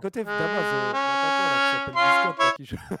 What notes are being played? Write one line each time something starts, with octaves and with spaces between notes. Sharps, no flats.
G#3
C#4
C#4 F4 C6
E4 C#5